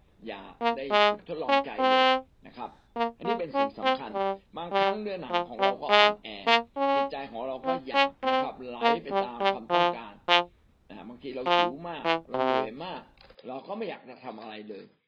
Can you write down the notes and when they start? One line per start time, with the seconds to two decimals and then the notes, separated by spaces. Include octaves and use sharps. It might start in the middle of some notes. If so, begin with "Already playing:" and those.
0.61 A#3
0.91 G#3
1.49 C#4
1.79 C4
2.96 A#3
3.25 A#3
3.55 C#4
3.83 C4
4.13 G3
4.72 G3
5.30 F3
5.59 G3
5.89 G#3
6.47 A#3
6.77 C#4
7.65 C4
7.94 C#4
8.24 C4
8.82 A#3
9.12 G3
9.41 G3
9.70 F3
10.29 F3
11.46 F3
12.05 E3
12.34 C3